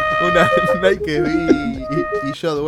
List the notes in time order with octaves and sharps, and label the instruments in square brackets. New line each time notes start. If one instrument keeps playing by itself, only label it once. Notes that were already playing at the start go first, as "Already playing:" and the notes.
Already playing: [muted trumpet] D#5
[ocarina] C5
C5
A#4
G#4
[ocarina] F4 [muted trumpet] F5
[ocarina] D#4
C4
A#3
[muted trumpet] D#5
[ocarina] F4
G#4